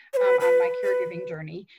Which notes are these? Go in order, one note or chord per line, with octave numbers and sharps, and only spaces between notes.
C#5
B4
B4
B4